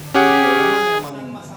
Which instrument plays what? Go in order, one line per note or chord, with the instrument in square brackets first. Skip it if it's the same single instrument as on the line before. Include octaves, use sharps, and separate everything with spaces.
[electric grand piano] C#4 G4 F#5 [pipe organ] G#4